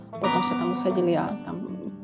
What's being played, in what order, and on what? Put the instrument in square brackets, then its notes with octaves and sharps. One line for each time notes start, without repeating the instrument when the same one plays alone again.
[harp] B3 A#5 D6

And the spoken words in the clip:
potom sa tam usadili a tam